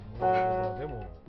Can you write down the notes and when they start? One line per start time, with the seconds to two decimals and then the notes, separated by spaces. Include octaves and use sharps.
0.21 F#3 F#5